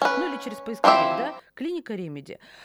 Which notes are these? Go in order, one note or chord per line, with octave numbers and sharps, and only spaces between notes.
C#4 B4
F3 C4 E4 G4 E5